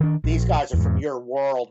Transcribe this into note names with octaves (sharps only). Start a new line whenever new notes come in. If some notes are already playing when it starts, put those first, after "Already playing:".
D#3 D4
A#1
E2 G#2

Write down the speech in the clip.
these guys are from your world.